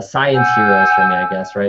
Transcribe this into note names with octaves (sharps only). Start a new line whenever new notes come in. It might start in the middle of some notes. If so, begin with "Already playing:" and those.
F#5 G#5 E6 G6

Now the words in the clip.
science heroes for me, I guess, right?